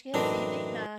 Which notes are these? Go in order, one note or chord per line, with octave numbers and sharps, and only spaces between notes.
F#2 A2 E3 C4 D4 D#4